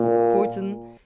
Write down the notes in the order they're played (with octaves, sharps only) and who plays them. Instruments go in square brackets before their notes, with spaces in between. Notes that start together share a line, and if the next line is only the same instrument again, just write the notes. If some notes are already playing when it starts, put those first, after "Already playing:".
Already playing: [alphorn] A#2